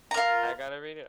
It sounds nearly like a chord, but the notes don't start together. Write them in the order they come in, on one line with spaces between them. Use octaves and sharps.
A#5 A#4 F4